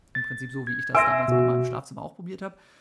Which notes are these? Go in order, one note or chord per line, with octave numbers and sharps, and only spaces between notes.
A6
G#6
E5 G#5 C6 E6 A#6 D7
B2 F#4